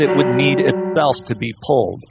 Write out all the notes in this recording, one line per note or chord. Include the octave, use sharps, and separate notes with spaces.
F#3 G3